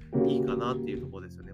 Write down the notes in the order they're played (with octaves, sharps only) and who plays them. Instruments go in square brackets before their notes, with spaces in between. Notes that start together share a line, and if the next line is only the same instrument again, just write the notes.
[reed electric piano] C#3 A#3 F#4 G4